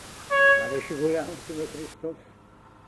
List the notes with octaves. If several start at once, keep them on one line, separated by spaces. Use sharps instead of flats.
C#5